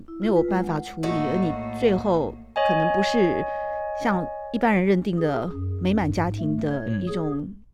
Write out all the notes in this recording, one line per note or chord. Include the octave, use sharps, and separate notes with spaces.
E4
F4
B4
G#3
F#5
A2 A3 A#3 D#4 F#4
C#5 D#5 G#5
G#4
F#2
G#2
A3
C#5
G#4